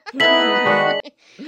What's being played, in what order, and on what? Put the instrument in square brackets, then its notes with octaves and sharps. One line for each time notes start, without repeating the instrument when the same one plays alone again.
[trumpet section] B3 D#4 B4 [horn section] E4 [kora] A4 E5 [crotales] B6 F#7
[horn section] D#3 F#4 [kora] G#3 D4